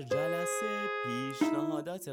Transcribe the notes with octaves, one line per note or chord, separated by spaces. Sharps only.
G#4 C5
D#4 E4 E5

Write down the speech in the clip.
جلسه پیشنهادات